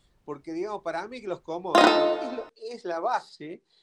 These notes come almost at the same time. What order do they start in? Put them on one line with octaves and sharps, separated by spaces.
F4 D#5 D#4 B4 A4